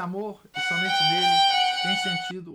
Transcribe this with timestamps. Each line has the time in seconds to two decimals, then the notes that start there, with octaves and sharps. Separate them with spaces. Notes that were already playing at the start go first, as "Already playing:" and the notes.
0.56 F#5
0.87 G5
1.19 G5
1.52 F#5